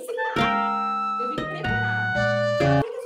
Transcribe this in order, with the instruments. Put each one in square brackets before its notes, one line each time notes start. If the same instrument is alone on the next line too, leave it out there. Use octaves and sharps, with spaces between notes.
[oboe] A5
[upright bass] G#3 C#4 [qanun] A#4 F5 G5 [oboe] E6
[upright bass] D#3 [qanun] D#5
[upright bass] A2 F#3 [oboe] F#5 [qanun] A#5
[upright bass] A#2 G#3 [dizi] D5
[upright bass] E2 [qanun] C#3 G#4 D6